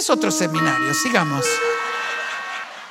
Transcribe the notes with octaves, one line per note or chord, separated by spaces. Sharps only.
D#4
C#6 E6 A#6
B4
A#4 G6 C#7 E7 G7
A#4